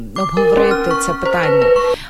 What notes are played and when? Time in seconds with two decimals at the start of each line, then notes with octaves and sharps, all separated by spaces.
0.16 D6
0.37 A#4
0.57 C#4
0.71 F6
0.91 C#6
1.25 C5
1.43 B4
1.62 B4
1.76 C#6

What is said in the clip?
обговорити це питання,